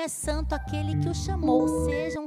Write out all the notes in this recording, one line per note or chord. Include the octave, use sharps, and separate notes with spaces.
B1
G5
G2
D3
D#2
D#2
D#4
B4
D#2
B6